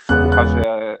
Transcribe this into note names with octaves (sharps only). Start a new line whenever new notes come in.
E1 E2 C#3 G#3 B3 F#6
F#6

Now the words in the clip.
w Pucharze